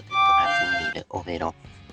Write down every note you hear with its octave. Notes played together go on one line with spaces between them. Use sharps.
G5 D6
F5 G6